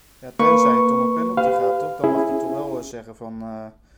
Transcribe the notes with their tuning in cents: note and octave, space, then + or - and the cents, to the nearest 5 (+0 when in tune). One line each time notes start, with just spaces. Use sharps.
A#3 -15 B4 +0 C#6 +0
G4 +0 B4 +40 F5 +0
C#4 -20 E4 +0 G#4 +0